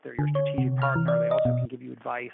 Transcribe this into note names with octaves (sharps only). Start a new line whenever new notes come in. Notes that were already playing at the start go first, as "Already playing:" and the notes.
D3
C#5
C3
F6
E3
D5
D#5
B2